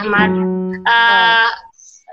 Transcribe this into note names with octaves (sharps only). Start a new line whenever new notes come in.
F#3